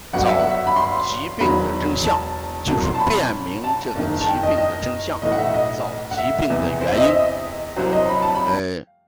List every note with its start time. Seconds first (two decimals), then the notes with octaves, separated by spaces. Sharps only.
0.13 G1 G2 F#3 F#5
0.29 E5
0.39 F#5
0.50 E5
0.67 B5
0.76 C6
1.40 E1 E2 D#3 F#3 B5
2.04 A5
2.67 C2 B2 F#3 A5
2.84 C6
2.95 A5
3.00 B5
3.64 A5
3.95 F#1 E2 D#3
4.21 A5
4.27 G5
4.43 D#5
4.58 D#5
5.22 B1 A2 E3 D#5
5.32 F#5
5.38 E5
5.54 D#5
6.11 F#5
6.18 E5
6.50 E2 C3 E3
6.81 C5
6.93 E5
6.97 D#5
7.08 E5
7.13 D#5
7.76 C2 C3 F#3 C5
7.93 D#5
8.09 B5
8.22 A5
8.35 B5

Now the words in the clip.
找疾病的真相，就是辨明这个疾病的真相，找疾病的原因。呃，